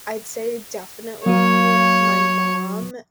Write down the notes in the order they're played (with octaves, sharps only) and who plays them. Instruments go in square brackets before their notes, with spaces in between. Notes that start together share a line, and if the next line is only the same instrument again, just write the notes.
[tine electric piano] F#3 F#4 [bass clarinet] A#3 [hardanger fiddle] C#5